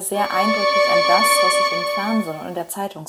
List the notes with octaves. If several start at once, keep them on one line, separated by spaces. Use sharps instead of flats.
D5 C#6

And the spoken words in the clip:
sehr eindrücklich an das, was ich im Fernsehen und in der Zeitung